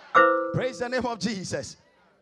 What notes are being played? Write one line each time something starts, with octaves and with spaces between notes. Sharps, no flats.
E4 B4 C5 D6 E6